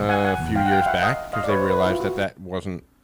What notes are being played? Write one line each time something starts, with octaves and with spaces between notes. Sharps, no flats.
F#5 G#5
F#5 G#5
F5 G5
F#5
F5 G5
F5
E5 F#5
D#5 F5
D#5 F5
D5
B4 C#5
C5
B4
A#4
E4
F4
F#4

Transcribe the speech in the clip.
uh, a few years back because they realized that that wasn't